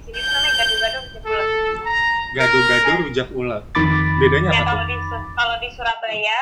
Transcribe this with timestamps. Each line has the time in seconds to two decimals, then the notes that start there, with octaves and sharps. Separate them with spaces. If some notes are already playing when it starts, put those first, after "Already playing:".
0.17 G6
1.26 A4
1.86 A#5
2.40 A#4
3.75 F2 D#3 B5 D6 A6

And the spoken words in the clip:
sini tuh namanya gado-gado rujak ulek gitu Gado-gado Nah. rujak ulek. Bedanya ya apa tuh? kalau di Su- kalau di Surabaya